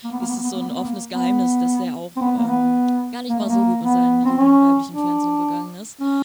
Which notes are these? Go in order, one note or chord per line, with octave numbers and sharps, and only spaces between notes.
A#3
B3
A#3
B3
A#3
B3
A#3
B3
A#3
B3
A#3
B3
C4
B3
A#3
B3
A#3
A3
A#3
B3
C4
C#4
D4
C#4